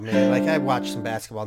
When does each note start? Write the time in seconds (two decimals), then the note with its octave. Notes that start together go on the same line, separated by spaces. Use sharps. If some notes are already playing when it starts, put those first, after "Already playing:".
0.12 G3 D4 F4 G4 C5 E5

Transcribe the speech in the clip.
man, like I watch some basketball